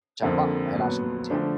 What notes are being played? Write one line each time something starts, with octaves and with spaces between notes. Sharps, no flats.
F2 D3 F3 A#3
A#2 F#3 B3
D3 F3 A3 D4